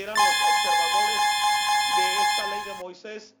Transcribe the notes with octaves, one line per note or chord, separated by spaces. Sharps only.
G#5 C6 A6